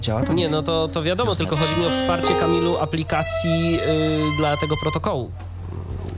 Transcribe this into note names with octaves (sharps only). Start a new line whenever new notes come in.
C#4
D#4 D5
C4
G#4 A#4 G5
E5
C6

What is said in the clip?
działa? To nie, nie no to, to wiadomo, News tylko chodzi mi o wsparcie Kamilu aplikacji yy, dla tego protokołu.